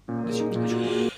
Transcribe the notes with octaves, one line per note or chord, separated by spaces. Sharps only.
A#2 C#4
A#4
A#2
G#4
D#4
A#2
A#2 F#4
A#3 G#4